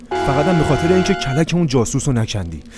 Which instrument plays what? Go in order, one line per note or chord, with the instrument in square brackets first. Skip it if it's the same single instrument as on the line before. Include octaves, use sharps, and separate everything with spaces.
[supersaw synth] F2 E4 [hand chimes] F#4 G#5 [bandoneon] F5 F#6